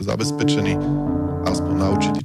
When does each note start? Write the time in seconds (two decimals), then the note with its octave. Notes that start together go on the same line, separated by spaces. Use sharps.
0.22 D3
0.43 D3
0.64 G1
0.85 D3
1.06 F2
1.28 D3
1.49 F2
1.70 D3
1.91 G#3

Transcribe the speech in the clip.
zabezpečený aspoň na určitý